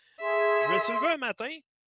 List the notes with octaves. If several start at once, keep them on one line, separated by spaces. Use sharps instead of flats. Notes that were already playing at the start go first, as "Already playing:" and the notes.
G#4 A4 E5 C6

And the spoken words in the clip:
Je me suis levé un matin.